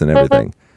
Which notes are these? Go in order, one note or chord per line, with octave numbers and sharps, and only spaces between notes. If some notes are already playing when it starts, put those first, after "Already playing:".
C#4
C#4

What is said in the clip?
and everything.